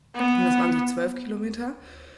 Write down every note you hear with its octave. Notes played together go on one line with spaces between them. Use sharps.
B3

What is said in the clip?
Und das waren so zwölf Kilometer.